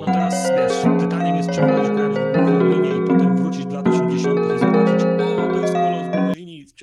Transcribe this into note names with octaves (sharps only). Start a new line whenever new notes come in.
F#3 C4 F#5
F5
C#5
C5
A#4
G#4
F3 A#3 C#4
F5
C#5
D#3 G#3 C4 C5
A#4
G#4
G#4
C5
F3 G#3 C#4 A#4
G#4
F#4
F#4
G#4
F#3 C4
F3 A#3 C#4 F#4
G#4
A#4
G#4
F3 G#3 C4 G#4
A#4
C5
A#4
G#4
F3 C4 F#4
G#4
D#5
F5
F#3 C#4 D#5